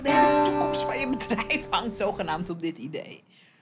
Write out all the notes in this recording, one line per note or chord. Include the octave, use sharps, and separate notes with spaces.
C3 G3 D4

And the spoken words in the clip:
De hele toekomst van je bedrijf hangt zogenaamd op dit idee.